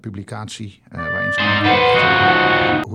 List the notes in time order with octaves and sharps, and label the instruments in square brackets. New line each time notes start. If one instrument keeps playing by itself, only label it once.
[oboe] D5
[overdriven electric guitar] D#4 C5
[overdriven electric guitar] B4 C5 [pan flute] F#5
[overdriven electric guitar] F3 D#4 [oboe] F#4